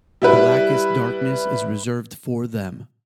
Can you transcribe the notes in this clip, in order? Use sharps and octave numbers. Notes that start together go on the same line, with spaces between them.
G3 E4 B4